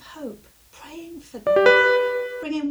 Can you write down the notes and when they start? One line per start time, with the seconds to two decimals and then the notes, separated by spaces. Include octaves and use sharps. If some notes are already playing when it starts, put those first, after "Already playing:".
1.47 D5
1.56 G4
1.66 B4